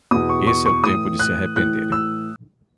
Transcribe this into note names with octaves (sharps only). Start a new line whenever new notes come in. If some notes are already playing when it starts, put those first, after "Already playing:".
E2 B2 D#6
C#6
C#6
C#6
A2 E3 D#6
F#6
A2 E3 F#6
E6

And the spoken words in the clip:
esse é o tempo de se arrependerem.